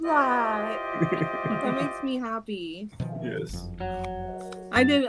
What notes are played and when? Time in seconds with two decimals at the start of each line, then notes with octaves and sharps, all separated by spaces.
0.04 E4 F4 G4 C5 D5 D#5
3.00 B2 D#3 F3
3.49 F#1 F2
3.80 F#3
4.76 F#2 A6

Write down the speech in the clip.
that. that makes me happy. Yes. I did.